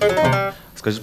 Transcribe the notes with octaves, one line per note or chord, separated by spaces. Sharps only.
G#3
F#3
D#4
C3
G3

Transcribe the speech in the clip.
консультант. Скажите,